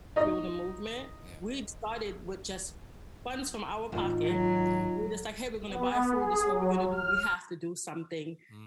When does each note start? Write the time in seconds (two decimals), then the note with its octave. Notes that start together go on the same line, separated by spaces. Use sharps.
0.16 D#4 D#5
3.92 D#1 G#1 D#4 F4
4.24 F#3 D#4
5.68 B3
6.12 G#4
6.44 F#3
6.91 F6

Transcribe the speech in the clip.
fuel the movement. Yeah. We started with just funds from our pocket yeah. We're just like, hey, we're going to buy food. This is what we're going to do. We have to do something mm.